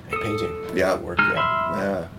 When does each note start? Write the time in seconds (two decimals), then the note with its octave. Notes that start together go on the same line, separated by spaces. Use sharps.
0.13 A4 D#6
1.19 G#3 D#4 F6
1.37 E5 B5 C6 E6 F6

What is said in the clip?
painting. Yeah. Work. Yeah. Yeah.